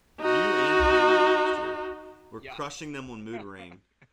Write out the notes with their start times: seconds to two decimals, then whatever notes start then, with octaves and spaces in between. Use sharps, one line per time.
0.21 D#4 F#4